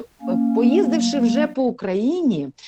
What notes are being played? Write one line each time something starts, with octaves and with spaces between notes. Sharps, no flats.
A#3 C#4
F#3 A#3
F#3 A#3